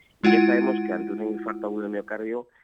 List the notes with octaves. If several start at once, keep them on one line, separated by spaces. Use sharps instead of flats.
G#3 E4 F4 F#5